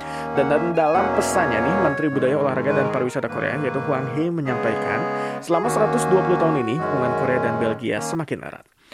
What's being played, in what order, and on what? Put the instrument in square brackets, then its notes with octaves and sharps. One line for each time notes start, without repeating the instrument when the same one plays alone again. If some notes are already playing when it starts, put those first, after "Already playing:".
Already playing: [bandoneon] D#2 D#3 A#3 C#4
F#5
E5
G#5
G#5
E2 B2 F#3 A#3 C#4 F#5
E5
C#5
G#2 D#3 G#3
B4
A#4
G#4
A#4
G#2 D#3 A#3 B4
C#3 G#3 B3 G#4
G#4
D#2 D#3 A#3 C#4 F#4
F#2 D#3 G#3 C#4
D#3 A#3 C#4